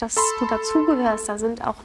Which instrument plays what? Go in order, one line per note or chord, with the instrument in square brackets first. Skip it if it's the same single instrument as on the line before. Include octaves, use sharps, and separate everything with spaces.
[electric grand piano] A4 B5 C6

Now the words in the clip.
dass du dazugehörst. Da sind auch